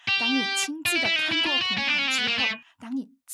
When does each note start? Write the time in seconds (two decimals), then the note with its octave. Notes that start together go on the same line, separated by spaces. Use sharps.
0.09 G4
0.86 F4
0.95 E4
1.05 E4
1.16 D#4
1.32 E4
1.46 F4
1.61 F#4
1.78 C#4
1.88 D4
1.98 C#4
2.08 C4
2.18 B3
2.28 A#3
2.39 A3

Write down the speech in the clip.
当你亲自的看过平板之后，当你